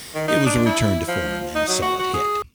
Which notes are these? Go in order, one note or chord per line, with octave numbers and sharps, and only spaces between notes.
D#3
D#4
D4
E4
F3
D#4
F#3
F#4
F#4
G#4